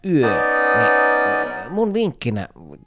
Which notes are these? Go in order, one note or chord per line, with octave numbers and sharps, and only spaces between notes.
B3 C#4 D#4 D5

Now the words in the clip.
yö, niin mun vinkkinä